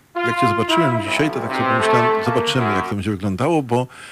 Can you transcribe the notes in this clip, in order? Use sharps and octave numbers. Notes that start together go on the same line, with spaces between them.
F4
E4
B1
C3
A3
A#3
F#2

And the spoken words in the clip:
jak cię zobaczyłem dzisiaj, to tak sobie pomyślałem, zobaczymy, jak to będzie wyglądało, bo